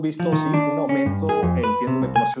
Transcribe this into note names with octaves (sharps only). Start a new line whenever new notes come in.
F3
D#3
D4
C#4
G2
G#4
F2
B4
C3
C2
G#5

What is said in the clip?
visto, sí, un aumento en tiendas de comercio